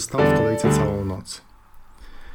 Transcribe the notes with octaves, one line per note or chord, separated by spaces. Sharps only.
E2 D3 G3 A4 D5
D2 D3 G3